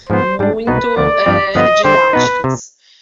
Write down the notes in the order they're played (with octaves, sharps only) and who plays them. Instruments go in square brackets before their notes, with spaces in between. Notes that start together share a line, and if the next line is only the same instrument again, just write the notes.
[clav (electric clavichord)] G#2 F3 B3 [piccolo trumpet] C5
[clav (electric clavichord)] G#2 G3 D4
[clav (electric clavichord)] C2 B2 B3 D#4 [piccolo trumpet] B4
[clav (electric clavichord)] D2 D3 F3 B3 F4 [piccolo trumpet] D5
[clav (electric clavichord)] G2 F3 C4
[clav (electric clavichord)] G2 D3 F3 B3 [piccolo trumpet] D#5
[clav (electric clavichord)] D3 G3 D4 G4 [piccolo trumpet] C5
[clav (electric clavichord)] B2 B3 D#4 [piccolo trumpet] B4
[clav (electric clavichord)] C3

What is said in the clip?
muito é, didáticas.